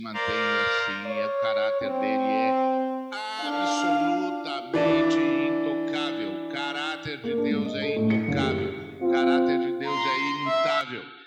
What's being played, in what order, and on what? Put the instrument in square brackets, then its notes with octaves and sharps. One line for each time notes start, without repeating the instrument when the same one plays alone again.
[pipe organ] A#4 C5 D5 F5 A#5
[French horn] C#5
C4
[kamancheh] D4 F5
[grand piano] E3 D4
[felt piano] A#3
D4
G#2
D#5
A4
A2
C#7
F#1
G4
C#7
[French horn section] C4 F4
[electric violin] A#5 C6
E5